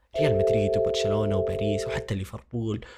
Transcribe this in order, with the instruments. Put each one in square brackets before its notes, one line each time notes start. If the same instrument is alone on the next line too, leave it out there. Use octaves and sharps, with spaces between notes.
[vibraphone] G4 A4 A#4 C5 E5